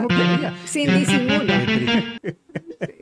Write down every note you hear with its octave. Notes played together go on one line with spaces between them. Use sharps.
F3
F#3
G3
G#3
G3
A3
A#3